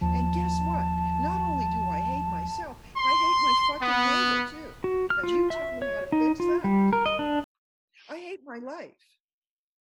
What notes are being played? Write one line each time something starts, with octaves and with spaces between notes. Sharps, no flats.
D#2 F3 A5
C6
B3
F#4
F6
F4
E5
C#5
D#4
F4
G3
A#4
D#5
D4